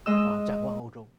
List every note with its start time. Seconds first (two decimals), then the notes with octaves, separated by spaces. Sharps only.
0.06 G#3 D#5 E6